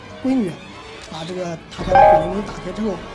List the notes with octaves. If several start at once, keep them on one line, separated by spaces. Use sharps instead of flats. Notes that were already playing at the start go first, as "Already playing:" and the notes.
C#5 D#5 G5 G#5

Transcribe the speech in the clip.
闺女把这个他家的卷帘门打开之后，